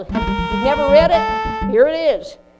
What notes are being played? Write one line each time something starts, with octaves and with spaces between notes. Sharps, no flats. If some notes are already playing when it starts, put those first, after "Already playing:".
G3
A3 A#4
F3
G3
F3
G3
A3
A3
G3
F3
G3 A4
A3
A3
G3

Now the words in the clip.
If you've never read it, here it is.